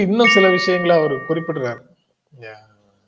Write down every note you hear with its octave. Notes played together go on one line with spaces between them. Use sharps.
D6 A#6 C#7 F7